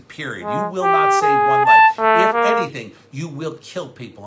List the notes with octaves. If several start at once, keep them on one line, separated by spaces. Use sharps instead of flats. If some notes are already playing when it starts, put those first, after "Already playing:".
G#3
G4
G#4
A5
A3
A#3